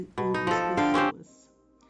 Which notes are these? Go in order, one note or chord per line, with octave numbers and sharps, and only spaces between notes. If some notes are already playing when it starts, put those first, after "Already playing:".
B2
D#4
F3 A4
D3 F5 G5
C4 C#4 G4 C5